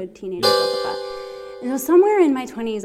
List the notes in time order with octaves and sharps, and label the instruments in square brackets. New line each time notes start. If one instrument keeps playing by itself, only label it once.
[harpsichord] G4 B4 C5 D5 G5 G#5